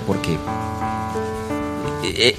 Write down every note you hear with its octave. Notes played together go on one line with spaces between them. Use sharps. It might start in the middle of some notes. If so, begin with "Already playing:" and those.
Already playing: A2 A3
D4
A2
A2
A3
D4
D3